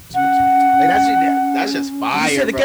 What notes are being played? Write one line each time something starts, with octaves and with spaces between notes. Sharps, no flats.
C#4 F#5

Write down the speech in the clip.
Like that's just that, That's just fire. say the bro.